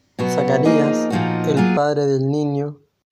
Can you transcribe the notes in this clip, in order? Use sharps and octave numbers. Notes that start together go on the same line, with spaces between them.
B2 F#3 B3 F#4
F3 A#3 D#4 G#4
A#2 F3 A#3 D#4 F#4
F#3 A#3 F4 G#4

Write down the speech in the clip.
Zacarías, el padre del niño,